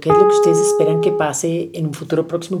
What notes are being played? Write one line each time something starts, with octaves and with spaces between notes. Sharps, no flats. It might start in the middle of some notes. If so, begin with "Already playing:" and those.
G#4